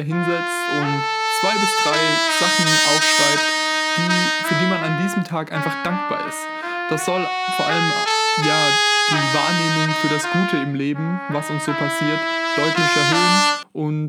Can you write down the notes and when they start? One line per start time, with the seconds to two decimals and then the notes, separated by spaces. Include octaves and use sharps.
0.12 F4
0.83 A4
1.92 E4
2.29 D#4
2.65 D#4
3.01 D#4
3.36 D#4
4.09 D#4
4.45 E4
4.82 F4
5.54 C#4
5.89 D4
6.25 D#4
6.63 F4
6.99 F#4
7.70 G#4
8.06 A4
8.43 G#4
9.14 D#4
9.88 D#4
10.24 F4
10.96 C#4
11.32 D#4
11.68 E4
12.76 F4
13.13 D4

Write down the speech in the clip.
hinsetzt und zwei bis drei Sachen aufschreibt, die, für die man an diesem Tag einfach dankbar ist. Das soll vor allem ja die Wahrnehmung für das Gute im Leben, was uns so passiert, deutlich erhöhen und